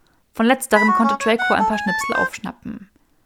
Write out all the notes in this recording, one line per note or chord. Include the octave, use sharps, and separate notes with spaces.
B5
F#4
C#4
C#5
F#5
A4
G#5
A5
C#6
C5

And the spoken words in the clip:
Von letzterem konnte Draco ein paar Schnipsel aufschnappen.